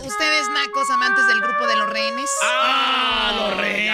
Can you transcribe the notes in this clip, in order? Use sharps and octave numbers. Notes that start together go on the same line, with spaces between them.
G#4
C#6
G4
D5
C#5
C#5
D#5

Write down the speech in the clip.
Ustedes, nacos, amantes del grupo de los rehenes. ¡Ah, los rehenes!